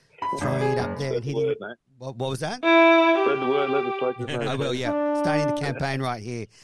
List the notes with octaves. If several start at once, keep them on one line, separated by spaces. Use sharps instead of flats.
B5
G#1
G#4
F#1
E4
G4
D4